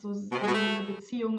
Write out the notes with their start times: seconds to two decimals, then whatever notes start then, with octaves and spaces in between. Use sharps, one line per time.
0.31 B2
0.36 C3
0.42 G#3
0.47 B2
0.52 A3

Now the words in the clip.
so, so eine Beziehung